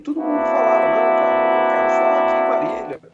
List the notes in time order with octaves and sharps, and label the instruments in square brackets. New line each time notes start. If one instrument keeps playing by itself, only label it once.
[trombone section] A#3 C4 D4 E4 F#4 B4